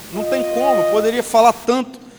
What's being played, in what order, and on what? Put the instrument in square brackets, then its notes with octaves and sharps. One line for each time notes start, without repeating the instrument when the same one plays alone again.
[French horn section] F4 D#5